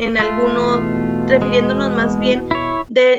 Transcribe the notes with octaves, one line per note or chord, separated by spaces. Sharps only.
A3 F4
E2 B2
G#3
E4 C#5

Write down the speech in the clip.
en alguno, refiriéndonos más bien de,